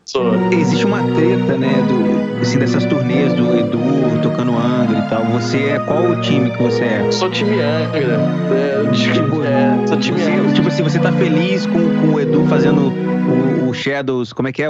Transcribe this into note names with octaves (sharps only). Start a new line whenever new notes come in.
A#2 F#3 B3 A#4 A#5
B2 F#3 B3
D#3 G#3 B3 B4 B5
B4 B5
A#2 F#3 B3 B4 B5
D5 D6
D3 F3 B3 D5 D6
D#3 F#3 A#3 D#5 D#6
D3 G#3 B3 D#5 D#6
F5 F6
A#2 G#3 B3 F5 F6
D#5 D#6
A#2 F#3 A#3 D#5 D#6
D5 D6
A#2 G#3 B3 A#4 A#5
A#2 F3 A#3 B4 B5
D#5 D#6
D3 F3 B3 D#5 D#6
A#2 G#3 B3
B2 G#3 B3 G#4 G#5
D3 G#3 B3 D4 D5
D3 F3 A#3 B4
D#3 G#3 B3
D#3 F#3 B3 A#4
D#3 F#3 B3 B4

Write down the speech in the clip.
Sou. Existe uma treta, né, do, assim, dessas turnês do Edu tocando Angra e tal. Você é qual o time que você é? Sou time Angra. É, tipo, é, sou time você, Angra. Tipo assim, você tá feliz com, com o Edu fazendo o, o Shadows, como é que é?